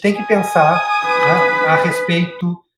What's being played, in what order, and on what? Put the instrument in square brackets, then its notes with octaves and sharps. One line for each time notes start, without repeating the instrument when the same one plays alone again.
[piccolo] G#5 [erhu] D#6
[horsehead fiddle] B4